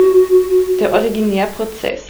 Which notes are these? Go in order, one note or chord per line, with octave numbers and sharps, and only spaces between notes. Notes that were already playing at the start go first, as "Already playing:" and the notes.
Already playing: F#4